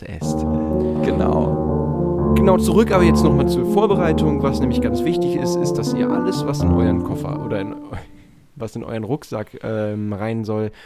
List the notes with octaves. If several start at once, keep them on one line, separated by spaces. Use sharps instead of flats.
D#2
D#2
F#3
D#2
F#3
D#2
D3
F3
D2
D2
D3
D2
F3
F3
G#3
D#2
G#3
D#2
B3
F4
F3
F3
D3
B3
D4
D3
F2
D4
D3
D4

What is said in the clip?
esst. Genau. Genau, zurück aber jetzt nochmal zur Vorbereitung. Was nämlich ganz wichtig ist, ist, dass ihr alles, was in euren Koffer oder in, was in euren Rucksack ähm, rein soll,